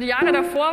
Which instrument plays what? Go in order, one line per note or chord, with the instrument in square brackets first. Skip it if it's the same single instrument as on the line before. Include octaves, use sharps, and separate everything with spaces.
[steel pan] F4